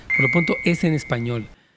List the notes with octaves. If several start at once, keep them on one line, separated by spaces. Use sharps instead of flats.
C7 C#7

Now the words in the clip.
Por lo pronto es en español,